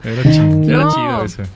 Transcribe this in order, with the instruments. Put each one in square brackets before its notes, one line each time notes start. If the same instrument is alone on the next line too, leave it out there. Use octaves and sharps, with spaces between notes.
[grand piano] D#3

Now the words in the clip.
Era, ching- era No, chido eso.